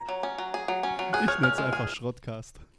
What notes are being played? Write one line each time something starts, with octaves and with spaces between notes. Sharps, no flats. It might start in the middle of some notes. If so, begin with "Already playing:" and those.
Already playing: A#5
F#3
C#4
F#3
G#4
F#3
C#4
F#3
G#4 F#6
C#5 F6
C#4 F6
G#3
G#4 F6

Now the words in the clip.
Ich nenne es einfach Schrottcast.